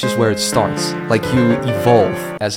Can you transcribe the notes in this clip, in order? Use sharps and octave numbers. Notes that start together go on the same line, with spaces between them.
G#3 C5
G#3
D3
F3
D3
D3 B4
C5
C3 C#5
D5
F3
C#5
F3